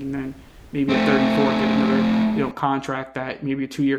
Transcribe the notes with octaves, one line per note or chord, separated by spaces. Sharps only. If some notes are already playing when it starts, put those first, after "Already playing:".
A3 C4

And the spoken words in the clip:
And then maybe at 34, get another, you know, contract that maybe a two year